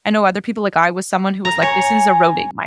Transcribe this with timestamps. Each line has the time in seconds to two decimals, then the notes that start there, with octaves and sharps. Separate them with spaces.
1.45 A#5
1.62 C#5 G#5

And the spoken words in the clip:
I know other people like I was someone who was like, this is eroding my